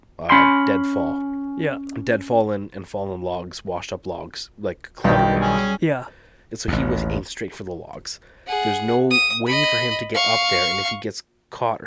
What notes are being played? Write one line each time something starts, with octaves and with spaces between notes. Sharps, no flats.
C#4 B5 C6
B1 G2 D#3 G3 G4 G5
C#4 G#4
A1 D#2
G#4 F#5
D#6
D#5 B5
F5 C#6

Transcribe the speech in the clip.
uh, deadfall, Yeah. deadfall and, and fallen logs, washed up logs, like cluttering it. Yeah. And so he was aimed straight for the logs. There's no way for him to get up there, and if he gets caught or